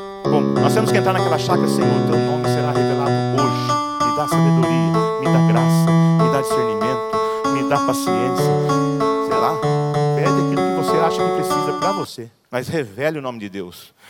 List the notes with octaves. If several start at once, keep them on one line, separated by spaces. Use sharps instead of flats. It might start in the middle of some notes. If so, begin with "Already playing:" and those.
Already playing: G3
C#2
B2
B2
G3
C#2
B2
B2
B2
B2
B2
D4
D4
D4
E3
E3
A3
E3
E3
E3
A3
A3
A3
A3
C#4
C#4
F#3
D3
C#4
A3
A3
D3
D3
C#4
F#3
A3
F#3
D4
D4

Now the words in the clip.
Como? Nós temos que entrar naquela chácara, Senhor, teu nome será revelado hoje. Me dá sabedoria, me dá graça, me dá discernimento, me dá paciência. Sei lá, pede aquilo que você acha que precisa para você, mas revele o nome de Deus.